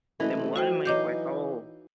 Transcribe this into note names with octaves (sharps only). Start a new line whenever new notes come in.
F#1 E3 A3 E4 D#5
F#3 F#4 C5 G5
E3 D#4 C#5 D#5 F5 D6 G6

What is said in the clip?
de, mudarme y pues he estado